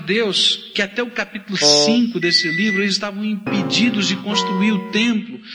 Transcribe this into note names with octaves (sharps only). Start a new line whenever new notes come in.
D3
B6
A#2 C#3 C4 D#7
F#3 A#4 B5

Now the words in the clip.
Deus que até o capítulo 5 desse livro eles estavam impedidos de construir o templo,